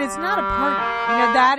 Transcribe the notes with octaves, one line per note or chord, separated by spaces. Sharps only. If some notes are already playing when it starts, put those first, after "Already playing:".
Already playing: G3
A#3
A#3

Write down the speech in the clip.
it's not a party. You know, that